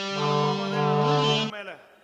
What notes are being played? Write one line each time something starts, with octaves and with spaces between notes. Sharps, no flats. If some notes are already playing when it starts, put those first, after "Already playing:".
Already playing: G3
D3
D3
D4
C4
A3